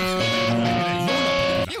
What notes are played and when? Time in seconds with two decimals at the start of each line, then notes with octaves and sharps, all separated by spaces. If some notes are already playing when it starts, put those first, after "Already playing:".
Already playing: F#3
0.20 A#2 C#5
0.65 F3
1.08 F2 C#5